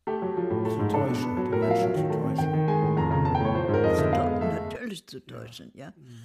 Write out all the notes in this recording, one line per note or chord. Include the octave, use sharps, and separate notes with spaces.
A3 G4
F#3
F3
A2
A3
G#2
D4 A4
B2
B3
F#3
A2 A#4
E5
F3 F5
F#3
D#3
A3
C4
D#3 G5
D#3
G#3 G#5
A2
F2 A#5
C#3 A#5
B3 A5
G5
A2 C#5
F3 C5
C5
G#2
A#4
F2 D#5
D3 E5
B3 F5
G#3
A3 E5